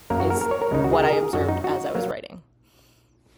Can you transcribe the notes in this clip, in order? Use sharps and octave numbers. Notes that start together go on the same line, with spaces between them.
F#2 F#3 A#3 A#4
F#4
A#4
A#4
C#5
A#4
C#2 C#3 G#3 D#4
F#4
G#4
A#4
G#4
F#2 D#3 F#3 F#4
D#4
F#4
F#3 A#3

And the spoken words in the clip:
is what I observed as I was writing.